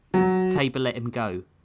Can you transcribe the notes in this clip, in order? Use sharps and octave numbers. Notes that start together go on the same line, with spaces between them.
F#3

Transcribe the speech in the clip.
Tabor let him go,